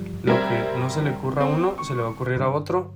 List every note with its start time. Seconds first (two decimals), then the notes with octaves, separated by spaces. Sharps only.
0.27 G3 C4 A#4 E5 G#6
1.41 C4
1.78 C#6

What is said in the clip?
Lo que no se le ocurra a uno se le va a ocurrir a otro.